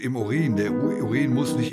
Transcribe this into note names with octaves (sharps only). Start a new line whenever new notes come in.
G#3
D#3
D#4
B3
G#3
D#3
D#4
B3
D#3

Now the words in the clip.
im Urin. Der Urin muss nicht